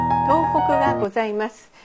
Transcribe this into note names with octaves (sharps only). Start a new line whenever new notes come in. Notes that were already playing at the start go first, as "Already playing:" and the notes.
Already playing: E2 B2 G#5 A#5
G#5
A#5
G#5
F#5
D#5
A#2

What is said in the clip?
東北がございます。